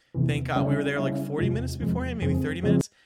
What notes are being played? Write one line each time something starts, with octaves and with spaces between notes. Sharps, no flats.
E2 C3 E3
C#3 G3 C#4 E4
C#3 G3 C#4 E4
E2 C3 F3 G#3
E2 C3 F3 G#3
F2 C#3 F3 G#3 C4
C#3 F3 G#3 C4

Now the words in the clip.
Thank God we were there like 40 minutes beforehand, maybe 30 minutes.